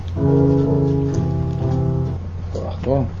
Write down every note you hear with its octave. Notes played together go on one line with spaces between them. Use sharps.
C#3 E3
A#4
B4
A4
C#3 E3 A#4
C3 E3
C3 E3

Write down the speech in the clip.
wacht hoor.